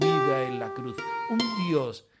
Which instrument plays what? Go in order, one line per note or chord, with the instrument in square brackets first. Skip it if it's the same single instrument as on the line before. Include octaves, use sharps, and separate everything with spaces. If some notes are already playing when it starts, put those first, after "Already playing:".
[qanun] G4
A#4
C6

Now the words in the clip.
vida en la cruz, un Dios